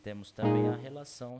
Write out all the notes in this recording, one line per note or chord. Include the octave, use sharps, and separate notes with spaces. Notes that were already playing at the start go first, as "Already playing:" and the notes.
A#2 G#3 D#4 G#4